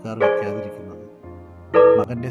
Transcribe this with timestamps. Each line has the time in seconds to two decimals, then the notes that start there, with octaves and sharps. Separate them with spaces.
0.20 G#4 C5 D5 G#5 C#6
1.74 E4 A4 B4 D5 A#5 D6